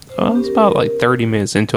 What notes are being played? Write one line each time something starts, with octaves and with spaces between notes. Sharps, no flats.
C5
B3
C#4
G4
A#4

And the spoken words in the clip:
I was about like thirty minutes into.